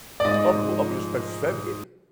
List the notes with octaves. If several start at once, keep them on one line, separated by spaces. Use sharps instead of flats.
D5
G#2 D#5
G#2
F3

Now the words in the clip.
όπου, όποιος παίκτης φεύγει,